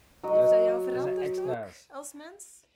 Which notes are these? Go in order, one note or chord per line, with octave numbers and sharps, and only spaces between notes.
F#3 D#5